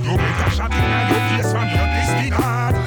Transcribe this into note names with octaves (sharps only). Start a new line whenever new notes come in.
F#2 E3 F3
B3 C4 D4 E4 B4 F#5
D4 F5 G#5